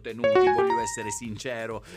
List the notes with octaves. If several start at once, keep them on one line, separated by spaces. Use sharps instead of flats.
C#5
F#4
G#5
G4
A#5